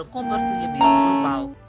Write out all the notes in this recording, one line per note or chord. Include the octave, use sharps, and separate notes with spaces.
A#3 G5
A3 A#3 C#4 A#5